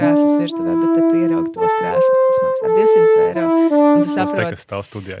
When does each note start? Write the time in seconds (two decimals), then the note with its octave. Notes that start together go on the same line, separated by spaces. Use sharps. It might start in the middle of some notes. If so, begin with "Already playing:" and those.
Already playing: D4
0.51 E4
1.57 A4
1.93 C5
2.63 A4
3.34 E4
3.69 D4
4.05 D4